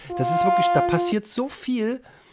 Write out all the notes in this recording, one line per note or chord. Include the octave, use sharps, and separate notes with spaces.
F4